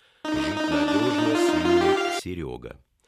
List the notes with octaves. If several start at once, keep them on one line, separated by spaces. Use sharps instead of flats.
D#4
D#4
D4
D4
D4
D#4
F4
D#4
F4
G4
F5